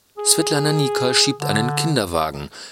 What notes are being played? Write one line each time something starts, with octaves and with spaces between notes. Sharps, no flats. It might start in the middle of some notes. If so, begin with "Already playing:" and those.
G#4
D3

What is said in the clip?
Svetlana Nika schiebt einen Kinderwagen.